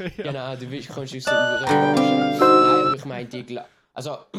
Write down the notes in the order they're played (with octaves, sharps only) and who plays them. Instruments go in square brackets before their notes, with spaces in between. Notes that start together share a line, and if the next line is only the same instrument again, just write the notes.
[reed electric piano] D5 D#5 [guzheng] A5 [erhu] F#6
[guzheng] B2 D3 G3 [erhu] G5 [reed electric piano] A#5
[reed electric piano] C4 [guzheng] G4 [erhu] F5
[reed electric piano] D#4 F#4 C5 [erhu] E6